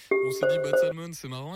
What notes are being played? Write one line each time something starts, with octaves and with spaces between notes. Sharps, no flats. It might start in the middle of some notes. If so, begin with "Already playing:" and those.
G4
C5
C5